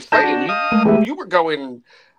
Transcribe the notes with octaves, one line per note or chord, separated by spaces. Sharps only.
D#4 A#4 D#5 A5 G6 A#6 E7
D4 F#4
D#5 F5 D#6
G#3 A3 D#7
E3 B3 G4 G#4 E5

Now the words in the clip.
saying, you you were going.